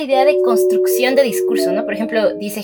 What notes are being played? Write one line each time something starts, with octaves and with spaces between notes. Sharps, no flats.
F#4 D5
F#4
F#4
F#4
A#4
A#4
F#4
D4
E5
C#5 D#5
D#4
D#4
G#4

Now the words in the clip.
idea de construcción de discurso, ¿no? Por ejemplo, dice